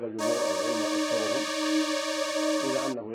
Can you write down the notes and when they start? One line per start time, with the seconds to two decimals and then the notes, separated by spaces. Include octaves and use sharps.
0.18 D#4 C#5 D5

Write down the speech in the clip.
جمهور أهل العلم وأكثرهم إلى أنه